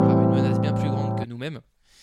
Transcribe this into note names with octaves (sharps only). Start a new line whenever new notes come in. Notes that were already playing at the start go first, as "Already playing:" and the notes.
Already playing: A2 E3 G3 C4